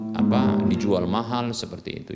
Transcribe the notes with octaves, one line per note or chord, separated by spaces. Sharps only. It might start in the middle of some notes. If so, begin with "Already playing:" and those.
Already playing: A2
G#2
F#2
G2
A2
A#2